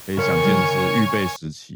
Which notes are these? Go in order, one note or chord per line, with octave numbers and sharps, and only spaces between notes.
C#3 A#4 C#5 G#5 C#6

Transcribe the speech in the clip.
可以想见的是预备时期。